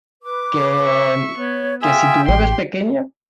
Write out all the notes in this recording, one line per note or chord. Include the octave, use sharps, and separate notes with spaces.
B4 D6
E5 C#6
B3 C#5
F4 G#4 E5 G5 G#5
A1 G4 C6